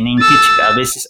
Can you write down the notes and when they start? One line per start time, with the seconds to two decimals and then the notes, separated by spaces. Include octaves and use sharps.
0.19 E6 A6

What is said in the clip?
ninkichik a veces